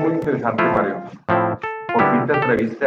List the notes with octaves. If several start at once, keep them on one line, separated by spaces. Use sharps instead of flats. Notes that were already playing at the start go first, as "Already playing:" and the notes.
Already playing: A4
F3 A3 E4 F4
A2 F3 C4 E4
A4
F4
D3 G3 B3 E4 G4
G4
A4